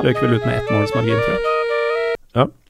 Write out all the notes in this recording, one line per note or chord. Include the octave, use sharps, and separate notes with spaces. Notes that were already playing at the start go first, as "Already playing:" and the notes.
Already playing: G#4
D#5
E5
A4 D5
C#5
A#4 C#5
D5
D#5
D5
D#5
E5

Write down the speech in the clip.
Røk vel ut med ett målsmargin, tror jeg. Ja.